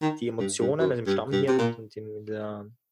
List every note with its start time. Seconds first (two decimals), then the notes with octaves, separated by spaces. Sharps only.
0.02 D#3
0.40 G2
0.61 G2
0.79 F#2
1.06 G2
1.32 G2
1.48 C3
1.59 A#2